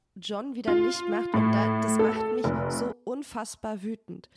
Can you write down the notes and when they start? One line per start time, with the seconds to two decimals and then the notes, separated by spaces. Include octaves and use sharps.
0.68 F4
1.34 A2
1.99 A4
2.44 F1